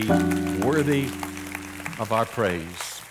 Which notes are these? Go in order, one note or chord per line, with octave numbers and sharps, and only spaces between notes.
F2 G3 D4 F#4 F5 F#6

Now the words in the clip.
He's worthy of our praise.